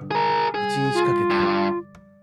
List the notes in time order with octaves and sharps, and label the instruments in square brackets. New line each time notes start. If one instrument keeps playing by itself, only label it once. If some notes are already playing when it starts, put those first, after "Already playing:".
[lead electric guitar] G#4 A#4
G#4
[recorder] F4
[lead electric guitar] G2